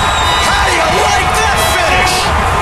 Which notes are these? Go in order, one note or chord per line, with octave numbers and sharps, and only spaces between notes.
B5
F#5
E5
F#4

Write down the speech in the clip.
How do you like that finish?